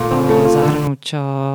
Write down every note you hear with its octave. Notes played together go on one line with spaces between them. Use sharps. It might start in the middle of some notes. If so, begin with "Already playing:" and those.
Already playing: A#2 A3 F4
C4
A3
F4
D3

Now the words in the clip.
zahrnúť